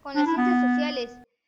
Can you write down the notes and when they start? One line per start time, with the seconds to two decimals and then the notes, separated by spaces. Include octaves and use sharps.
0.16 D4
0.27 E4
0.38 B3